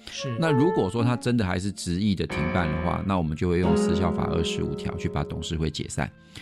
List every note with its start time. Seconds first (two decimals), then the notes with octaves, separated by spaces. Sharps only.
0.17 C#5
0.45 A4
0.98 C#4
2.30 G#1 F#3 C#7 D7
3.63 F#3 G#3 B3 G#4 F5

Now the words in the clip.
是。那如果说他真的还是执意的停办的话，那我们就会用私校法二十五条去把董事会解散。